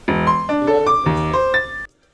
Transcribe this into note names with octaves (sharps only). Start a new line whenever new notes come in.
E1
C6
D4
A4
D6
D#2
C5
A6